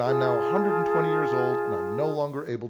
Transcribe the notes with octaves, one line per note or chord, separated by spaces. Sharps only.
F4 G#4 A5